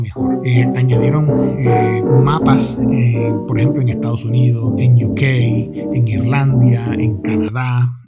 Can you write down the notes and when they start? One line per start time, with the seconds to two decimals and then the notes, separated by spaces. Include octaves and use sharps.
0.16 C3 G3 C4 F#4
0.54 C3 G3 C4 F#4
0.90 C2 C3 G3 D4 A4
1.27 C2 C3 G3 D4 A4
1.65 D3 F#3 A#3 F#4 A4
2.03 D3 F#3 A#3 F#4 A4
2.39 C2 A#2 A3 C4
2.76 C2 A#2 A3 C4
3.14 D#3 F#3 A#3 D4
3.52 D#3 F#3 A#3 D4
3.89 D3 A3 D4
4.26 D3 A3 D4
4.62 G2 D3 F#3 A3 C4
5.00 G2 D3 F#3 A3 C4
5.37 D#2 D#3 G3 A#3 D4
5.75 D#2 D#3 G3 A#3 D4
6.11 C2 A#2 G3
6.49 C2 A#2 G3
6.86 F#2 D#3 A3
7.24 D#3 A3